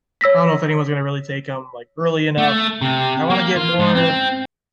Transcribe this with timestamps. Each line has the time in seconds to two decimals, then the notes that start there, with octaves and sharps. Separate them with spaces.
0.21 C#5 E6 A#6 B6
2.38 A3
2.82 C3
3.30 A#3
3.56 F4
3.79 G#2
3.95 C4